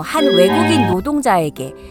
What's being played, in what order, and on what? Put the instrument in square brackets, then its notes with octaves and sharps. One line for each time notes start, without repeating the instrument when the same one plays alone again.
[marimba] A#3 G4 C#5 [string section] G#6 B6
[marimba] G#2 A3 F#5 [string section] D#4 G#5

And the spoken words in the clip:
한 외국인 노동자에게